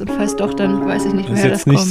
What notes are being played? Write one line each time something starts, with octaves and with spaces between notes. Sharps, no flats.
C#4
G#4
C#3
C#3
C#3
G3
G3
E4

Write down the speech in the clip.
Und falls doch, dann weiß ich nicht, Das ist woher jetzt das nicht kommt.